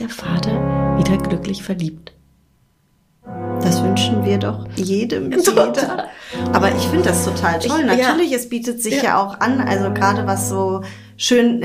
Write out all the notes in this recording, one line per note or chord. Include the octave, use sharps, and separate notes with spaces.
C#2 C#3 F3 G#3 C#4
G#2 F3 B3
F#2 F3 B3
G#2 G#3 B3